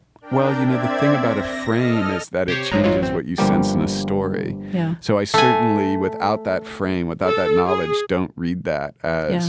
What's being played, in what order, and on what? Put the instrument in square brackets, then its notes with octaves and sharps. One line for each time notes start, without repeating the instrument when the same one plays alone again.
[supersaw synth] D4 A#4 G5
C4 D5 E5 G#6
A#6
A4 D#5 F6
[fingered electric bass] C3 [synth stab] G4 C5 C#5
[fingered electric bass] A1 F#2 A2 [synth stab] E3 F3 G#3 [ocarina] C#5 [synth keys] A#5
[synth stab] E3 F#3 [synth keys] D#4 F4
[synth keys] C4
[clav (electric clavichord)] G1 G2 F3 G3 A#3 G4
[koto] A3 G#5
[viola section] A4
G#4